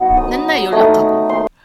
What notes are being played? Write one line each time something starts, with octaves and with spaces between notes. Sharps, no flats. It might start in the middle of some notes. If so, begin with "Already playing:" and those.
Already playing: F#3 B3 D#4
D#6
A3 D#4 D#6
C6